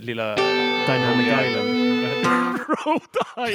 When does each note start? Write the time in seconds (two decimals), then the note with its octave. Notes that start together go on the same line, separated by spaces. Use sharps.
0.38 B3 G4 A4
2.24 F3